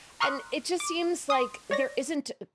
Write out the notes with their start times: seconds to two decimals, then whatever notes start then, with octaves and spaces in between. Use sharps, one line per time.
0.20 A#5 C6 C#6 D#6 F6 F#6
0.80 D6
1.30 C6 D#6
1.71 C#5 D5 A#6